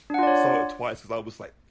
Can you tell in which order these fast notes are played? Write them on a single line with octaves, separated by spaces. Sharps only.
D4 F#5 F4 D5 C#5